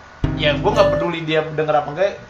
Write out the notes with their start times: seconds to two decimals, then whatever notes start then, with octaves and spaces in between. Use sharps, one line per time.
0.24 F#1 C3 D#3
0.75 D5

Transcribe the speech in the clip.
ya gue nggak peduli dia denger apa enggak